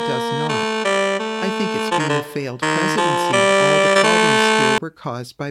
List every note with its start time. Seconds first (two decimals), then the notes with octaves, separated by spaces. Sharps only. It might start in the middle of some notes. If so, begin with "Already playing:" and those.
Already playing: A#3
0.49 A3
0.85 G3
1.20 A3
1.91 F3
1.99 D#3
2.09 D3
2.62 D#3
2.97 F3
3.33 G3
3.95 G3
4.04 A3